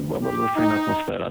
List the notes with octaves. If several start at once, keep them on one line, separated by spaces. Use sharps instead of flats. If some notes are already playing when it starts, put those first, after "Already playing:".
G4
D#4